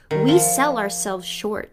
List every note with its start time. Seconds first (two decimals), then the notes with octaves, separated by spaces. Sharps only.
0.11 D#3
0.28 F3